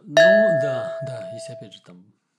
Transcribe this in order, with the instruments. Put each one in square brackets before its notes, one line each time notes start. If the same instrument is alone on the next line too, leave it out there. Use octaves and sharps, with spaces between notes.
[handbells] E5 G#6